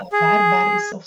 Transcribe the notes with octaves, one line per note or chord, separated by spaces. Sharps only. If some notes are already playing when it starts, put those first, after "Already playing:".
G#4